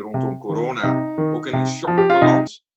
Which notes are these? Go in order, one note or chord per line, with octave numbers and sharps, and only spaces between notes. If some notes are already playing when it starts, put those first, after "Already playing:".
C3
D#3
C3 D#4
D#3
C3
F3
G4
F4
C3 D#4